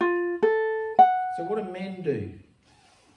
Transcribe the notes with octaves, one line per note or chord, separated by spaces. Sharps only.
F4
A4
F#5